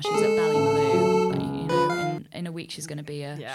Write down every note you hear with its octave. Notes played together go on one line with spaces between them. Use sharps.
G#4
G#3 A4
A1
F#3
C#2
F3 B4
F5